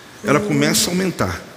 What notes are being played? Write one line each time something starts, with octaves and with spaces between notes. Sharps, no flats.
G#3
A3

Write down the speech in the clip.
Ela começa a aumentar.